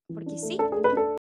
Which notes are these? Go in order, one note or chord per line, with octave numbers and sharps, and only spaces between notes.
E3
D4
A3
D4 A4
G#4
A3
B4
D4 A4